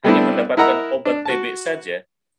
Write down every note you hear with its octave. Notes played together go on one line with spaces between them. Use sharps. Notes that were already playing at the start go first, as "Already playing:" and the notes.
G3 A3 B3 C4 D4 E4
E4 A#4 D#5 F#5 A#5 E6
D4
F#4 A5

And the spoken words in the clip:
hanya mendapatkan obat TB saja,